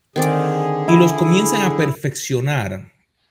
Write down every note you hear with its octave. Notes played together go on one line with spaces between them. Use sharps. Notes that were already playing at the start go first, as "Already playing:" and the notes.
D3 D#3 C4 G#4 D5
E4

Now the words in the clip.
y los comienzan a perfeccionar